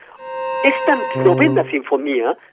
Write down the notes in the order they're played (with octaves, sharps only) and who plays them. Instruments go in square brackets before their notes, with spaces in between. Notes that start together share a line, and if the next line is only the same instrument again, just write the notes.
[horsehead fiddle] C5 A#5
[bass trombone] C3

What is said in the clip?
Esta antinovena sinfonía